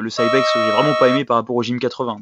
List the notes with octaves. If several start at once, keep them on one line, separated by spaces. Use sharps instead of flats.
D#5 C#6 E6